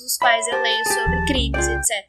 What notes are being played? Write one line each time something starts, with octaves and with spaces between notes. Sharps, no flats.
C#5 E5 B5
G4 A#4 C5 A5
G4 G#4
D#1 D#2 F3
C2 C#3 C#4
F4 G#4 D5 G5